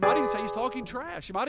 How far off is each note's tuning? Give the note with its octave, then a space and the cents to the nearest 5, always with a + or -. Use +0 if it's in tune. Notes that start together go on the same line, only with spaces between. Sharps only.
G#4 +0 B4 +25 D5 +0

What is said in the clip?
might even say he's talking trash. You might